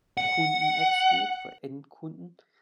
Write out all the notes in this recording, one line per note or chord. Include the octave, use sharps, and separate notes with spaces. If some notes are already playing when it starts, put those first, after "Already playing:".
F#5